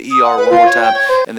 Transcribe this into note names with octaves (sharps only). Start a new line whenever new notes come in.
D#6
F#5
B4
F4
C#5
G5
C#5
C5